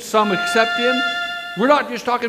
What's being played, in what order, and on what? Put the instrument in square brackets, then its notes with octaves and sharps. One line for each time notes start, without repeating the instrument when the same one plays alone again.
[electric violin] F5 A6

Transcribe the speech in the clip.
some accept him. We're not just talking